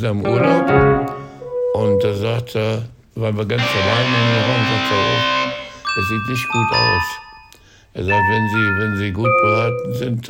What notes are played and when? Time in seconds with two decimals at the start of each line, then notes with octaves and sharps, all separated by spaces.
0.25 G3
0.40 F3 C#4
0.67 C#3 G#3 F#4 F5
1.42 B4
3.59 C4 D5
5.85 D6 G6 E7
6.36 D#7
6.50 A5 D#6 D#7
6.72 A#5 B5 A6 D#7
8.08 A#5 A6 E7
8.54 F6 A6 D#7
9.23 F4 C5 D#6 D7
9.54 B4